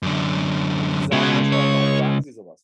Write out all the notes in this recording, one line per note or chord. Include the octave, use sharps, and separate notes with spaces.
F#2 D3
C#3 G#3 B3 F#4
C#5